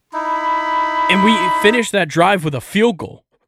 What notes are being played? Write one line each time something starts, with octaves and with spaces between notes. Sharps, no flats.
D#4 E4 B5